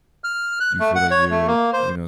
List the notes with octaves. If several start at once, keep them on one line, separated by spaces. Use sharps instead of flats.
F6
F#6
A3
F#5
C#5
A3
A#3
C5